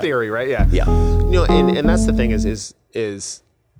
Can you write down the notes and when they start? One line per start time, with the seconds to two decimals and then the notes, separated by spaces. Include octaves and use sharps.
0.59 E1 F2
0.87 E2 G#4
1.49 F#3 F4 G#4
1.85 G1 F2 A3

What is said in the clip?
theory, right? Yeah. Yeah. You know, and, and that's the thing is is is